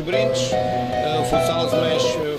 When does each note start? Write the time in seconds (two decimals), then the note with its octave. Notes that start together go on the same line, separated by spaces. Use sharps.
0.12 B2 C5 E5
0.32 B2
0.52 B2 D#5 F#5
0.72 B2
0.92 B2 D#5 F#5
1.12 B2
1.20 F#5
1.32 B2 E5 G5
1.52 B2
1.64 C5
1.72 B2 B4 D#5
1.86 D#5
1.92 B2 C5
2.04 B4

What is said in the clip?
brindes. Eh, o Futsal Azemés eh,